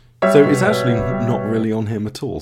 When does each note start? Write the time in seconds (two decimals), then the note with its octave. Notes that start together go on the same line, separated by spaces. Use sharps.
0.22 G3 C#5 E5
0.45 B2
0.66 B2
0.89 B3
1.11 G3
1.33 B2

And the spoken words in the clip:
So it's actually not really on him at all.